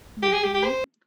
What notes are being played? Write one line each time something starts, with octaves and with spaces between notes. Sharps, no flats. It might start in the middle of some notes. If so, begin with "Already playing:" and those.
G4
G#4
G4
G4
C5